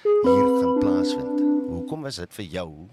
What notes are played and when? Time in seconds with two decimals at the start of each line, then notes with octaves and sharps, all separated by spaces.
0.05 G#4
0.24 C4 B4 B5
0.76 D4